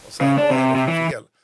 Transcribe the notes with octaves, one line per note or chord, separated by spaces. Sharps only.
C#3
D4
C3
C3
E3